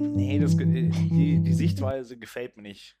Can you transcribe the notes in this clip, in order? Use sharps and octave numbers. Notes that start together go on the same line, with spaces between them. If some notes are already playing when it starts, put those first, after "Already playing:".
Already playing: D4
G2
E3
E3
G2
E3
G2
G2